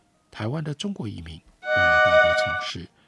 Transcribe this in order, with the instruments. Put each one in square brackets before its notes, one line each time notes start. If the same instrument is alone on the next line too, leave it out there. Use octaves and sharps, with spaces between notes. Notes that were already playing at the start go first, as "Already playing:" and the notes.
[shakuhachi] D#5 [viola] F#5 D6